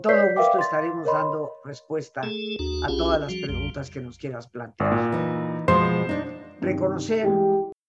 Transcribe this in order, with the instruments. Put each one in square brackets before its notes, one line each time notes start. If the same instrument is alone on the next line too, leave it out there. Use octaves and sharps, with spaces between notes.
[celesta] B4 C#5 D5 G6 B6 C7
A#4 B4 E5 F5 G5 D6
C6 A6
A#4 C#5 D#5 B5 C6
[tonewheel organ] A3 G#4 A4
D#2 D4 F#4
B1 C#4 F4 G4 G#4
F3 G3 F#4
A#1 F2 G3
[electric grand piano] G#1 D5
A#2
[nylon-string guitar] E3 D#4
[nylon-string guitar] B2 F3 G#3 [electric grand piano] C5 C6
[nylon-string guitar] D4 D#4
[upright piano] G2 C3 D#3
[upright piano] E3 G3 G#3 [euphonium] G4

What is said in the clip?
todo gusto estaremos dando respuesta a todas las preguntas que nos quieras plantear. Reconocer